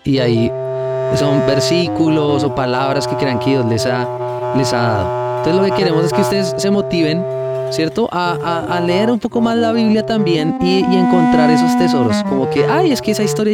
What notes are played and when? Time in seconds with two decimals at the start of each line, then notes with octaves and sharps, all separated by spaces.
0.14 D3
0.34 C3
1.84 G#2
2.05 B2
2.27 G#2
2.47 B2
3.76 C3
3.98 B2
4.18 B2
4.40 B2
5.68 B2
5.80 D#3
5.89 D3
6.11 B2
6.33 C3
8.25 D3
8.46 C3
8.61 G#2
8.67 B2
8.88 B2
9.30 B2
9.52 G#2
9.73 B2
9.94 C3
10.16 D3
10.38 C4
10.59 C4
10.80 B3
12.08 G#3
12.24 G3
12.40 D#3
12.56 D3
12.72 D3
12.88 B2
13.04 C3
13.20 D3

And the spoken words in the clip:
Y ahí son versículos o palabras que crean que Dios les ha, les ha dado. Entonces lo que queremos es que ustedes se motiven, ¿cierto? A, a- leer un poco más la Biblia también y, y encontrar esos tesoros. Como que, ay, es que esa historia